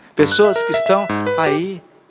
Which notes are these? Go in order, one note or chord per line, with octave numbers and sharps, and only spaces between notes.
G2
F#6
E5
A#4
E5
E5
G#2
B4
G4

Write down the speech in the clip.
pessoas que estão aí